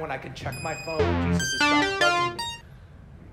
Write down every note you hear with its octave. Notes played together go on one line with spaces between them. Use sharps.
D#7
F2
G6
D4
G4
F4
A#5